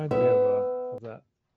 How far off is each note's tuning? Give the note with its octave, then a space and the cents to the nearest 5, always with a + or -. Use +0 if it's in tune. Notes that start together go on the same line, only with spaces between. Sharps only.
B3 +25 E5 +0